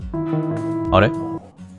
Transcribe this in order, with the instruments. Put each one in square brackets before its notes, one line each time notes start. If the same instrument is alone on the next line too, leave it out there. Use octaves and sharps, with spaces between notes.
[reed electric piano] D#3 [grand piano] E4
[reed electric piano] D#3
[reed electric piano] A2 [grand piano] E4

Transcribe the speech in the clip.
あれ？